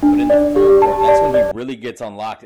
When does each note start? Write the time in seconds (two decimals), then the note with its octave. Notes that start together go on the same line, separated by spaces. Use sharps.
0.03 D4
0.30 D5
0.56 G4
0.82 A5
1.08 D5
1.34 D5